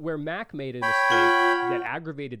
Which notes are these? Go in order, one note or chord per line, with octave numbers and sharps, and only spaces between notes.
C#5 G5 B5
F4 F#5